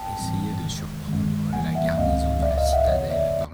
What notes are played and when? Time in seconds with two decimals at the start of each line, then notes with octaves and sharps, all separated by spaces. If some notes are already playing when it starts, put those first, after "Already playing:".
Already playing: G5 A5
0.18 G#2 E3 G3 C4
0.63 C3 D#3 G#3
1.08 G2 D#3 G#3
1.52 C3 E3 G3 A#3 F#5 G#5
1.75 E5 F#5
1.97 C#2 C3 D#3 G#3 C4 D#5 F5
2.42 C#2 C3 F3 D5 E5
2.58 D#5 F5
2.73 E5 F#5
2.88 F#2 D3 F3 A#3 C#5 D#5
3.10 D5 E5